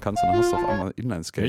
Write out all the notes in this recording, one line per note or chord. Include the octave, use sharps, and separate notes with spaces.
F5
F4
A5
C#5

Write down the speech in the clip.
kannst und dann hast du auf einmal Inline-Skates.